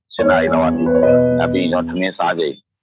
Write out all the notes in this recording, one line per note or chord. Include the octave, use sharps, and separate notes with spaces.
E2 C#5
E2
E2
B4
C#5
B2 B4 D#5
E2
E2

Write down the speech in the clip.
7နာရီလောက်ကနေ အပြီးတော့ထမင်းစားချိန်